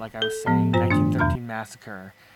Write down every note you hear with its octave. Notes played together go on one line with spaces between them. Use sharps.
A4
A2 F3 B3
G2 F4 C5 A#5
D#3 A3 D4
E2 B2 A#5 F6